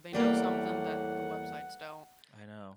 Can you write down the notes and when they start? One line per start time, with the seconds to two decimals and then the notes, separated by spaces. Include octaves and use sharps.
0.13 E2 A2 G3 A#3 F#5